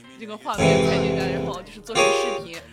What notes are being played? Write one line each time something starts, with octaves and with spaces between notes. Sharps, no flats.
F2 G#2 C3 E3
F4 G4 G#4 A#4 C#5 G#5